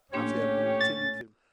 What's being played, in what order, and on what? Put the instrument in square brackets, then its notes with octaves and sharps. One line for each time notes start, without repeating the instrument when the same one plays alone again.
[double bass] A2 C#4 [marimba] A#3 D4 C6 [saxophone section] G4 C#5
[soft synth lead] A6